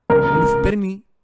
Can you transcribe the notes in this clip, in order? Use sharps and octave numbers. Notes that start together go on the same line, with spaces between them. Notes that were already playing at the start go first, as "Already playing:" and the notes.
C#2 A#4
C#3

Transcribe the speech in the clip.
ο Λούφι παίρνει